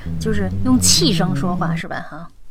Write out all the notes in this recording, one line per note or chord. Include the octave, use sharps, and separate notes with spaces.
E2
E2
F#2
G2
B2
F#2
D3
E3
E3
C#3
F#3
E3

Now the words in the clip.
就是用气声说话是吧哈？